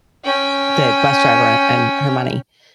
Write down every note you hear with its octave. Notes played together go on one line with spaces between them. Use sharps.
C#4 G5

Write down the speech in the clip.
the bus driver and- and her money